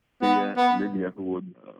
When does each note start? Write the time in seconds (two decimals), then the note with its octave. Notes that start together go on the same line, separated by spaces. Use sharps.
0.22 B3
0.57 B3